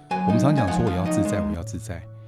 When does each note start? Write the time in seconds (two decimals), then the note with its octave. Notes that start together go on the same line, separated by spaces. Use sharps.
0.11 F#3 G#5
0.30 D#4
0.48 G#3
0.58 G#5
0.67 F3 F#5
0.87 F3 F5
1.06 D#4 D#5
1.25 G#3